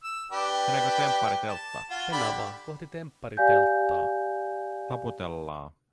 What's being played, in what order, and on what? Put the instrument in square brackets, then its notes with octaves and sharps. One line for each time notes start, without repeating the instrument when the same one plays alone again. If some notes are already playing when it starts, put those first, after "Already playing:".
[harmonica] E6
D4 G4 B4
A5
F4 F#4
D3 G4 B5
[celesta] G4 D5 F5 G#5 G6